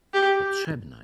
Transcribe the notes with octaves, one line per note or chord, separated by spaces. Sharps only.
G4